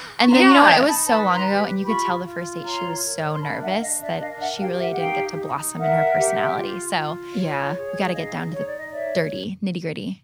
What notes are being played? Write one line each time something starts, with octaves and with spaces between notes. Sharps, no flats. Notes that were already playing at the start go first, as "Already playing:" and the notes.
C#6
D#4 A#5 C6
G#5 A#5
D#4 G5 A5
A5 B5
B4 A5 B5
A#5 C6
G4
F4 B5 C#6
F4
C#5 A#5 C6
A#4
C6
D4 A5 B5
E5 F#5
D4 D#5 F5
D5 E5
A#4 D#5 F5
E5 F#5
G4 F5 G5
E5 F#5
F#5
D#4 F5 G5
D#4
A#4 E5 F#5
G4
F4
F4
C#5
G#4
E5
D#4 D#5 F5
D#4 C#5
D5
D#5
C#5 D5 E5